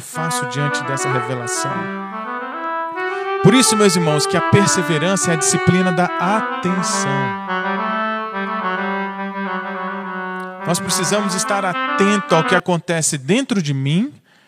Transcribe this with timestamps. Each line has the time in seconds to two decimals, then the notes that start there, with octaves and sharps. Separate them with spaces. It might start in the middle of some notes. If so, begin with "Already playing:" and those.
0.14 B3
0.27 B3
0.56 B3
0.70 D4
0.84 E4
0.99 F#4
1.12 A4
1.40 F#4
1.55 E4
1.69 G3
2.12 A3
2.25 B3
2.40 C4
2.53 E4
2.96 F#4
3.10 G4
3.24 G4
3.39 G4
3.53 A4
3.67 A4
4.09 G4
4.23 G4
4.37 E4
4.52 E4
4.66 D4
5.22 F#4
5.37 G4
5.51 F#4
6.07 E4
6.22 C4
6.35 B3
6.50 C4
6.67 G3
6.78 A3
6.92 G3
7.48 F#3
7.63 G3
7.77 A3
8.33 G3
8.47 A3
8.62 F#3
8.76 G3
9.18 G3
9.33 G3
9.46 F#3
9.64 G3
9.75 F#3
9.89 G3
10.03 F#3
10.59 G3
10.74 G3
10.88 F#3
11.02 G3
11.15 A3
11.30 A3
11.45 C4
11.72 C4
11.87 D4
12.29 C4
12.44 B3